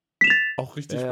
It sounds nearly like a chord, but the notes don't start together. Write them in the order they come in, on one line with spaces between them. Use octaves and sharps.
B6 E7 F7 A6